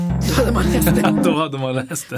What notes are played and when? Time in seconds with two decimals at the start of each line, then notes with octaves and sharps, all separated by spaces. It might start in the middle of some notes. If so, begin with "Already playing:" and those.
Already playing: F3
0.09 C2
0.36 C2
0.64 F3 G#3
0.77 D#3
0.90 F3 G#3
1.04 D#3
1.17 C4 D4